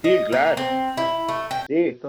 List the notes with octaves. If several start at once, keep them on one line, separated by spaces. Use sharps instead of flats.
D#5
A#3
C4
E4
A3
G5